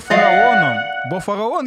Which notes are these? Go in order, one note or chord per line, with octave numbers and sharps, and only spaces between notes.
D5 D#5 F5 F#5